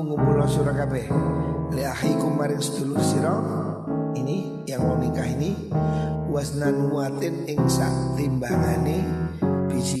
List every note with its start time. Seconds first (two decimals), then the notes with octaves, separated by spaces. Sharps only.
0.17 C2 C3 D#3 G#3
1.10 D#2 C#3 E3
2.02 C#3 E3 A3 C4 E4
2.95 G#2 D#3 F#3 C4
3.87 D#3 A3 C#4
4.79 E2 D#3 A3
5.71 D#2 D#3 A3
6.64 C#3 G#3 C#4 G#4
7.57 C2 C3 E3 C4 F#4
8.50 E2 D#3 F#3
9.42 F#2 C#3 F#3 C#4 G#4